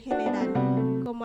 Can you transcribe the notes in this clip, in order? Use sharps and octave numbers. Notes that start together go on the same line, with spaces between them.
D4 F#4
B3 D4
A3 C4
C3 F#3 G3 B3 C4 F#4
A3